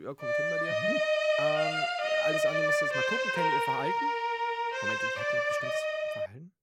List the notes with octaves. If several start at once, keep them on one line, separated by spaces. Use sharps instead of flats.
D5
D#5
F5
D#5
D5
C5
A#4
A#4
C5
D5
D#5